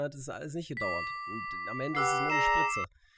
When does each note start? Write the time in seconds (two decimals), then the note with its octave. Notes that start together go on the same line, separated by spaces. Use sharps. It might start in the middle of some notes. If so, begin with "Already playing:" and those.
0.77 D6 B6
1.95 G4 B4 F#5 D6 E6 C7
2.30 G#4 D5 A#5 E7